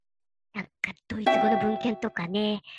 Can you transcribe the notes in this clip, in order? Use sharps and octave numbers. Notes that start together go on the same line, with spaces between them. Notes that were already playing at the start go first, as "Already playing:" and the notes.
F#4 E5 G5